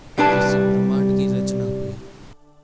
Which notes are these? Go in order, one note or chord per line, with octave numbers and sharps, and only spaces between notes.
C2 G3 D4 B4 A5